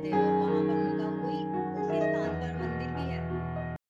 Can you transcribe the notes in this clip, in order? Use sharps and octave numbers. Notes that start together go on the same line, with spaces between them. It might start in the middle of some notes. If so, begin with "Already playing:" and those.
Already playing: F#2 D#3
F#2 G#4
D#3
F#2
D#3
F#2 F#4
G#4
D#3 E5
D#5
E2
B2
E2
B2
D#5